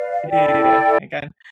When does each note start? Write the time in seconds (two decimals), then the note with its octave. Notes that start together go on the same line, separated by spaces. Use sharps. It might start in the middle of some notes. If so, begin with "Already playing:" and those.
Already playing: B4 D5 F5
0.28 E4 A4 D5 G5